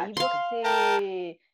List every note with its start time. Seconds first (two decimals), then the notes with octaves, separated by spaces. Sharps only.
0.17 F5 C6
0.64 A#4 G5 A5